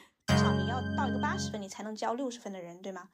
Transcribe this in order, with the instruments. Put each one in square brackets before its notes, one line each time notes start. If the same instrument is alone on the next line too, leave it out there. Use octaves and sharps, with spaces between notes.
[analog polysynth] F#2 C#3 G#3 G6